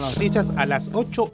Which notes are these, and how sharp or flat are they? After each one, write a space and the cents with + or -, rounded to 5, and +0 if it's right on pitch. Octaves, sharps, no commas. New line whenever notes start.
D#3 +30 G3 +45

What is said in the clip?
las noticias a las 8